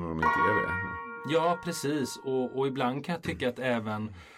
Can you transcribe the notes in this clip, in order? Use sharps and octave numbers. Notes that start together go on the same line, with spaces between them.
A#4 C#6